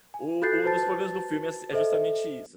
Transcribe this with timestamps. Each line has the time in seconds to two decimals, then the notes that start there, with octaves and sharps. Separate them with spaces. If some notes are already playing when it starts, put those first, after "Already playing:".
0.14 G#5
0.42 F#4 A4 F#6 G6 A6 C7
0.64 F#4 B4 C5 A5 A6
1.73 A4 C5 D#5 E5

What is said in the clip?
um dos problemas do filme é, é justamente isso.